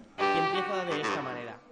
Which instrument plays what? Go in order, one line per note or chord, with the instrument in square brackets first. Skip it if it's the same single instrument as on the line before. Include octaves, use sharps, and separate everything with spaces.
[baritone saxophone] G2 [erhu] G4
[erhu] F#4
[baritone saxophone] G2 [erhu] F#4
[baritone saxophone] A2
G2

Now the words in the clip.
que empieza de esta manera.